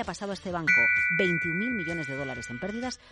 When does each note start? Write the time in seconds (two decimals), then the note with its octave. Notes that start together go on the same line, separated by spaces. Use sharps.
0.67 F#6 B6 C#7 D7